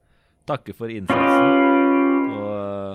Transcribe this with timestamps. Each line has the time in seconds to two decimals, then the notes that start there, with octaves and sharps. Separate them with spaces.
1.10 C#4 F4 G4 B4 D#5